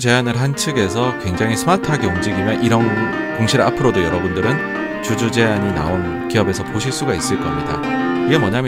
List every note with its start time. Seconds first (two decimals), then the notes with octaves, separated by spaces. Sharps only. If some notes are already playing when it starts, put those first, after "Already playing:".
0.21 A#3
0.37 A#3
0.54 G#3
0.70 D3
0.86 F4
1.02 D4
1.19 D3
1.34 C4
1.51 A#3
1.67 A#3
1.83 G3
2.00 G3
2.15 D#4
2.31 C4
2.48 F4
2.64 F4
2.80 G3
2.97 G3
3.13 D#4
3.29 D#3
3.46 D4
3.62 F4
3.78 D4
3.94 D4
4.11 G3
4.27 A#3
4.43 G3
4.59 D4
4.75 D#4
4.91 G#3
5.08 C3
5.24 C3
5.40 D#4
5.56 A#2
5.73 D3
5.89 F4
6.04 C4
6.21 F4
6.37 G3
6.53 C3
6.70 D#3
6.86 D#3
7.02 D#3
7.18 C3
7.34 D3
7.51 D3
7.67 D3
7.83 C4
7.99 F3
8.15 F4
8.32 D4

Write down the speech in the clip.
제한을 한 측에서 굉장히 스마트하게 움직이면 이런 공시를 앞으로도 여러분들은 주주 제한이 나온 기업에서 보실 수가 있을 겁니다. 이게 뭐냐면